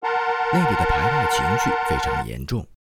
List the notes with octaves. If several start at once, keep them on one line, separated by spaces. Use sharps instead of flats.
A#4 F#5 A5 A#5 C6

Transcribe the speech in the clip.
那里的排外情绪非常严重，